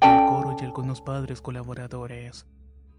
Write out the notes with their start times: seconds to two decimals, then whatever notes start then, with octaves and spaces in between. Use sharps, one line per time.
0.02 C#4 A4 D5 G5